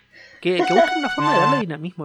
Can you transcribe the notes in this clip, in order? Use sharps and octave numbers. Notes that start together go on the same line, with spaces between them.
F#5
D3 A5 C6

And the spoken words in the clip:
Que, que busquen una forma de darle dinamismo.